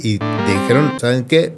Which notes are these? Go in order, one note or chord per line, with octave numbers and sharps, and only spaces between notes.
A2 D4
G3 A#3
D4
G3 C4
G3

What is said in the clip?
Y dijeron, ¿saben qué?